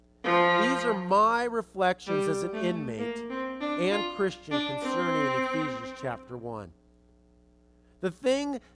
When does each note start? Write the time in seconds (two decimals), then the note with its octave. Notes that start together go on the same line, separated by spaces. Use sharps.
0.24 F3
2.07 G3
2.53 A3
2.99 A#3
3.30 C4
3.61 D4
3.91 F4
4.51 D4
4.82 C4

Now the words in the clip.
these are my reflections as an inmate and Christian concerning Ephesians chapter 1. The thing